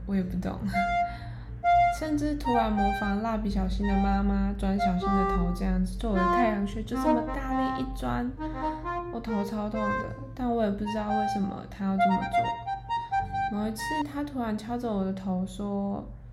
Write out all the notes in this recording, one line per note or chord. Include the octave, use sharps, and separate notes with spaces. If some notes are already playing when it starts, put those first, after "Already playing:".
F5
F5
A#5
G5
G5
A#5
G5
F5
G4
F4
C4
D#4
C4
C4
D#4
C4
D#4
F4
A#4
C5
A#5
G5
F5
A#5
G5
F5
A#5
G5
A#5
G5
G5
A#5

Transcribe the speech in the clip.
我也不懂。甚至突然模仿蜡笔小新的妈妈钻小新的头这样子做我的太阳穴，就这么大力一钻，我头超痛的。但我也不知道为什么他要这么做。某一次，他突然敲着我的头说